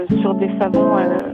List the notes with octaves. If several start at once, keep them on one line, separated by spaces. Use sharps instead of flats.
G3 A3 C#4 A4
B3 C#4 E4 C5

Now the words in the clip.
sur des savons